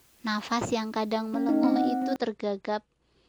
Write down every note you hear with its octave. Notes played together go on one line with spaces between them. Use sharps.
C#4
D#4
C4
F#5
C4